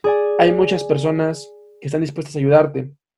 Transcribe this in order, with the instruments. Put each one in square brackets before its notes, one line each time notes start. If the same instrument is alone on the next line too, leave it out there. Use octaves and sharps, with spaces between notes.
[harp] G#4 D5 G#5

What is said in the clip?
Hay muchas personas que están dispuestas a ayudarte,